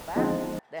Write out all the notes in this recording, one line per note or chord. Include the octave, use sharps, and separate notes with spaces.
D3 F3 G#3 C4 D#4